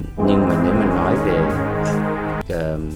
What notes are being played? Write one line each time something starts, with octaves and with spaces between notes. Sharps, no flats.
G#2 E3 G#3 C4
D#3 G#3 C#4
G#2 D#3 G#3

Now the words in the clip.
nhưng mà nếu mà nói về ờ,